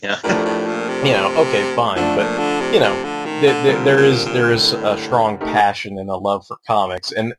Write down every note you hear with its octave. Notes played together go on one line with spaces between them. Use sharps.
A2 F3 A3 D4 G4 A#4
A2
A#2
C3
D3 F3 A3 D4
A#2
D3
C3
C3
D3
D#3
D3
A#2 D3 G3 C4 G4 A#4
A#2
A#2
A2
A3 D#4 G4 A#4